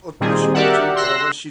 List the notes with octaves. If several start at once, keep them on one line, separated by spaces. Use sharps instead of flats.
A#2 D#3 G3 C4 G#4
F#4 G4 A#4 D5 E5 F#5
C6 E6 F#6 A#6